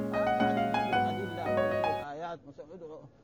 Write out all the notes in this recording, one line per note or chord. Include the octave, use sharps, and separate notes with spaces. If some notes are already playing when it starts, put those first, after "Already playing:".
Already playing: A#2 G#3 C#4
D#5
F#5
A#2 G#3 C#4 F#5
F5
G#5
G#2 F#3 B3 F#5
G#2 F#3 B3 D#5
C#5
D#5
G#5